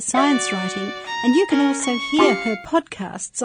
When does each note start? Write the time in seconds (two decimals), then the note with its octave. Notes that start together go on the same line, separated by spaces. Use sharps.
0.15 F#4 D5 E5 F#5
1.07 A#5
1.50 C#4 A#4
1.82 C#6
2.19 C#4 F4 G4 F5 C#7